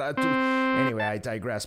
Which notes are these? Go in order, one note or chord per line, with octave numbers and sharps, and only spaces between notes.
C4
A5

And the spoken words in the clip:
I do. Anyway, I digress.